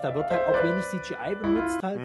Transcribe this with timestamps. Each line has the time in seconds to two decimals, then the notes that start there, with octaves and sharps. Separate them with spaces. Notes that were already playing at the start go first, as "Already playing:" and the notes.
Already playing: D5 F5
0.09 E5
0.20 F5
0.30 C5 E5
0.48 C5
0.54 B4 D5
1.44 E4
1.55 F4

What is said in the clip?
Da wird halt auch wenig CGI benutzt halt.